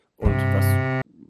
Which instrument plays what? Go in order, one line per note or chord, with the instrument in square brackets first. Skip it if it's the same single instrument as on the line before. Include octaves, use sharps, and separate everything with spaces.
[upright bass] G2 [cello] C3